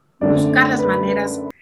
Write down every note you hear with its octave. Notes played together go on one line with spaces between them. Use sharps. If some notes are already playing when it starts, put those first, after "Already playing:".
F#2 D3 A3 C4 D5
B4
B4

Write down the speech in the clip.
buscar las maneras